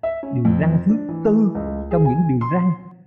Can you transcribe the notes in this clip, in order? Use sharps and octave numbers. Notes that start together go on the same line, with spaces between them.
E5
C#4
F2
D4
E3
C#2
G#4
G#5
C6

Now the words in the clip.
điều răn thứ tư trong những điều răn